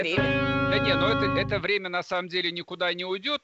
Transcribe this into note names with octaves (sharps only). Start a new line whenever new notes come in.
G#1 C3 C#4